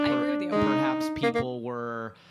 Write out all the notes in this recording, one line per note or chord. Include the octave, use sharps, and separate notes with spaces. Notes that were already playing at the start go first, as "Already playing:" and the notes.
Already playing: D4
G#3 D#4
A#3
A#3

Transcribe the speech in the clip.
I agree with you. Perhaps people were